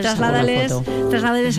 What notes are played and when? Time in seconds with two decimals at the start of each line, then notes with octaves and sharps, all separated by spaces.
0.18 B2 G3 B3 E4
0.86 A2 G3 C4 G4